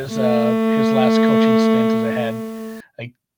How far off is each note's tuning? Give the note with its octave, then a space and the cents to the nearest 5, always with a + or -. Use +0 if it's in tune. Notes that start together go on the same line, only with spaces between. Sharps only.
A3 +25